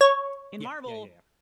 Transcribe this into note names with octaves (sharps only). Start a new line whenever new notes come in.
C#5